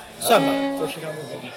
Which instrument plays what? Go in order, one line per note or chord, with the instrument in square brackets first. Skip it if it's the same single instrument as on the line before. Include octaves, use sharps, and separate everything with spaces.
[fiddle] C#4